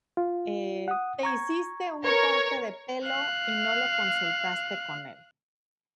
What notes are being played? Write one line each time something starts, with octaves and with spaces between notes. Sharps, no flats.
F4
F#5 D#6
A#5 C#6 G#6
A#4 B4 C#5
F5 F#6